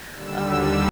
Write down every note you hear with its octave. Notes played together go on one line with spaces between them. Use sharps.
D#2 D3 G3 E6